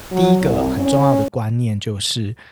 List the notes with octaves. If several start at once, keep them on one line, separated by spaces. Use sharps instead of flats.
F#3
C2
C#4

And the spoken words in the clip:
第一个很重要的观念就是，